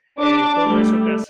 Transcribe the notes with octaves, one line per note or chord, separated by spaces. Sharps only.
D4 D6
G3 A3